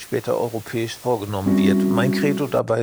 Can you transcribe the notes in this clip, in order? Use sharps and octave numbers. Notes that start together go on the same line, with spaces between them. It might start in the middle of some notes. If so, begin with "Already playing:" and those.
G3 C4 C#4 E4 F#4 A#4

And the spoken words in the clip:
später europäisch vorgenommen wird. Mein Credo dabei